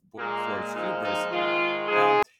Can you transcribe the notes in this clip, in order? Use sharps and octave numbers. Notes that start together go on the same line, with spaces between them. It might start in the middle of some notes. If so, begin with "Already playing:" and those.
A#2 G#3 A#3
A#2 F3 G#3 D#4
D#4
G#2 D#3 G#3 F4
G#2 F3 G#3 G#4